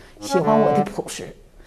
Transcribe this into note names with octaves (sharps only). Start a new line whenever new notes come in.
G#2
C#4
D3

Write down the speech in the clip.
喜欢我的朴实，